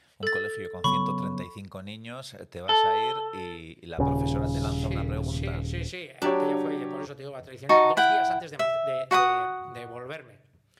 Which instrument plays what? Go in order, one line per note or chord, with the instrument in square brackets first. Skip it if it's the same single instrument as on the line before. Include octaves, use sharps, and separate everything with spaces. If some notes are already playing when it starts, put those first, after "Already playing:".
[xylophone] A4 A6
[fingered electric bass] C#3 F#3 B3 [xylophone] B5 C#6
[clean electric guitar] A4
[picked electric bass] D#1 C#3
[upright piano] F#3 G4 C#5 [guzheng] D4 D5
[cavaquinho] D#4 F#4 A5
E4 F#5 G5
E5
F#4 F#5 B5 D#6